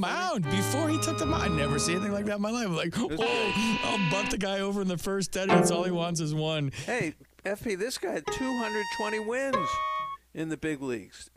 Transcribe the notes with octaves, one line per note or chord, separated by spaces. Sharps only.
A2 D4 G4
G#3 D#6
D#2 A2
C4 B4
F3 G3 A3 F4 F#4 A4
G#4 A#5
C5 C#5 D#5 C#6